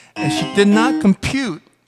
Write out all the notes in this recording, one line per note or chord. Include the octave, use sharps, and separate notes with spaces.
G#2
C3
D#3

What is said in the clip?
And she did not compute